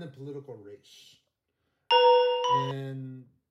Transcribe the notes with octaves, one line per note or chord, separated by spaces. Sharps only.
B4 A#5
B5